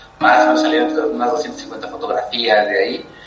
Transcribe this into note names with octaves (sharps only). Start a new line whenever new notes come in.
C#4 D#4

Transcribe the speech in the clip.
más o menos salieron unas 250 fotografías de ahí